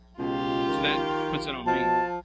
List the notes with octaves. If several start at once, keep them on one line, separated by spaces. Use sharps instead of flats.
C#2 B2 F4 G4
D#3
B2 F3 A5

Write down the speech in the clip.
So that puts it on me.